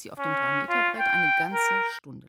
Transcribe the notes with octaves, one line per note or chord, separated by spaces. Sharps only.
C#4
F4
G5
A#4